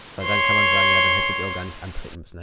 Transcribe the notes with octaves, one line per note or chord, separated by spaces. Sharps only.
C#5 C6